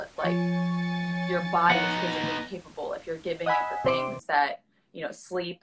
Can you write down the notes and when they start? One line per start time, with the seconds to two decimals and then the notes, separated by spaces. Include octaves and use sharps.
0.22 F3 C#5 G#5 C#6 A6 C#7
1.70 B3 D#4 F#5
3.46 D#5 F#5 G#5 B5 E6
3.84 C3 C5 D6